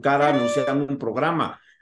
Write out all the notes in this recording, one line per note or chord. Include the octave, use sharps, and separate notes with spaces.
D4
D#4
D5